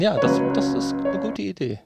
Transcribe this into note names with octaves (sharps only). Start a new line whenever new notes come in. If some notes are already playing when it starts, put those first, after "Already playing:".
C#5
C#2 C#3 F#3 B4
C#5